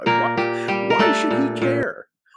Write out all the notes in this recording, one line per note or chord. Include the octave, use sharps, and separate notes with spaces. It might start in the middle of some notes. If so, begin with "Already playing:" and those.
A#2 A#3 A#4
A#2 G4
G3 G4
A#4
A3 D4 A4
A#2
A#2